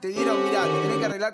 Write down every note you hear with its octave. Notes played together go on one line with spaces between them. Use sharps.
C4 C#4 F#4 G4 A4 C#5
D3 D#3